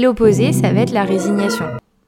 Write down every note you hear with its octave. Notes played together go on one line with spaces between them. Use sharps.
C3 E3 F#3 G3 B3
C#4 F4 A#4 C#5
E4 B4 F5
A3 A#4 B5 F6
B2 D#5